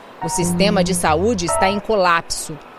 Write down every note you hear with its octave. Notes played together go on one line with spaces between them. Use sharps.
F#5 A#5
F#2 F3
F2
D5 E5 A5 A#5 E6